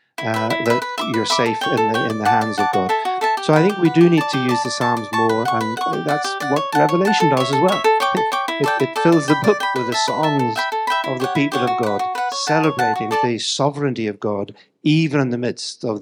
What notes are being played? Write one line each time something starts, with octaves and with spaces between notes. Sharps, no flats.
E4
B4 E5
E4
B4 E5
B4
E5 B5 D6
B4
E5 B5 D6
A4
C#5 G5
A4
C#5 G5
D5
F#5 A5 D6
D5
F#5 A5 D6
F#4
A4 E5 A5
F#4
A4 E5 A5
G4
B4 F#5
G4
B4 F#5
G4
D5 A5
G4
D5 A5
D5
A5 C#6
D5
A5 C#6
B4
F#5 C#6
B4
F#5 C#6
G4
D5 F#5
G4
D5 F#5
C#5
F#5 A5
C#5
F#5 A5
A4
C#5 E5
A4
C#5 E5
A4
C#5 G5 D6
A4
C#5 G5 D6
E4
A4 D5 G5
E4
A4 D5 G5
D5
G5 B5
D5
G5 B5
B4
E5 A5
B4
E5 A5
A4
E5 G5 B5
A4
E5 G5 B5
E4
G4 C#5 F#5
E4
G4 C#5 F#5
F#4
B4 F#5
F#4
B4 F#5
C#5
F#5 A5
C#5
F#5 A5
F#4
A4 D5 A5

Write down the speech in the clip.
uh, that you're safe in the, in the hands of God. So I think we do need to use the Psalms more, and uh, that's what Revelation does as well. it, it fills the book with the songs of the people of God, celebrating the sovereignty of God, even in the midst of